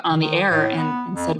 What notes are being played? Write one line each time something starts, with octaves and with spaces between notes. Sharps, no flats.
D#3
A2
B3
F2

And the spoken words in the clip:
on the air and and said,